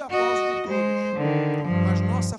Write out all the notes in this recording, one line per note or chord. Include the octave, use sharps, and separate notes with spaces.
F#4 D#5
G#3 C5
D3 D#3
G2 F3